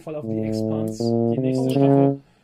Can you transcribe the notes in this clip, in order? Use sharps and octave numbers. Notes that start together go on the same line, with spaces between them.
A2
A#2
C3
C#3